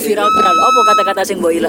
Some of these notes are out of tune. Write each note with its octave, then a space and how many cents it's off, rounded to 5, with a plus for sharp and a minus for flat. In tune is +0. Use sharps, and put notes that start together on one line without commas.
E6 -30